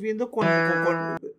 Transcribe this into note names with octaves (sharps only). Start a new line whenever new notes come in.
E3